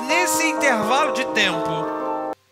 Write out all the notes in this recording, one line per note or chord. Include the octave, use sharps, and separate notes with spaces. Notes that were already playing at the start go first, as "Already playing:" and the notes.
Already playing: D#3 G4 A#4
C4 D#4
D#3
A3
D#3 F#4
C4
D#3
A3 A4
A4
D#3
G4
A4
C4
A4